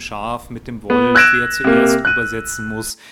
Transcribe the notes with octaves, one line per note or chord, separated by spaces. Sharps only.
B3
E6 F#6 G#6 A#6 D7 E7
C3 A#3
F#6 D#7